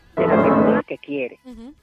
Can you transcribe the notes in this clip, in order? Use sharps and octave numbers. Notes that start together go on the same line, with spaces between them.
E2 F3 A4 B4 E5
G#1 A2 C#4 C5
G#1 D#3 C#4 A4 E6
B4